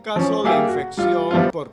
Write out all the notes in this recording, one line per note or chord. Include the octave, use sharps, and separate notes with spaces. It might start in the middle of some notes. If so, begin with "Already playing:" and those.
F3 C#4
G3 A#3 G#4 E5 F5 G5
F#4
G3 F4
F3 G3 B3 E4 F4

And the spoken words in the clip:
caso de infección por